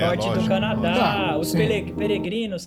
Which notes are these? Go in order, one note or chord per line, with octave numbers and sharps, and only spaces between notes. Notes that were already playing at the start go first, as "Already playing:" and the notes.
Already playing: B1
A2 E3 A3
E2
C3 D#3
E2
C3 D#3 A3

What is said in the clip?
Norte Lógico, do Canadá, lógico. Tá, os sim. peregrinos